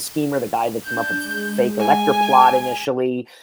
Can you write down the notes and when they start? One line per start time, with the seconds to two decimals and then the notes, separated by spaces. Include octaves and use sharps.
0.85 D4 A5 G6
1.22 G#3
1.80 G#5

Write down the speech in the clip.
schemer, the guy that came up with the fake elector plot initially,